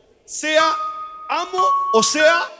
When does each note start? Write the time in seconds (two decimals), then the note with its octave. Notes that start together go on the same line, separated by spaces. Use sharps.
0.60 D#6
1.58 C#6
2.20 F#6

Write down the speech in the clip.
sea amo o sea